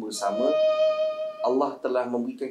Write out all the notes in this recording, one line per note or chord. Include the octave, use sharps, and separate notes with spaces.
D#5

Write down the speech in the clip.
bersama Allah telah memberikan